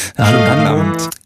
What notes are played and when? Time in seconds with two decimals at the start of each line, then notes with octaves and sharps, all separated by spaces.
0.22 A3 D#5 F5
0.75 E3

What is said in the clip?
Hallo Danimo. Abend.